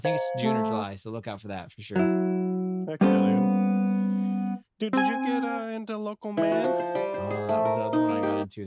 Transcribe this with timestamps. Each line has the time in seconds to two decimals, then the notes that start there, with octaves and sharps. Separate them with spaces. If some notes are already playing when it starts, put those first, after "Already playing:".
0.05 C5 F5 A#5
0.42 A3
1.96 F#3 E4
3.01 G3 A#3 B3 C#4 A4 C5
4.93 C4 G#5
6.37 E3
6.52 F#4
6.64 F3
6.80 C5
6.95 G3
7.14 C5
7.31 G#4
7.49 A3
7.65 A#4
7.93 D#4
8.09 A#3
8.23 G4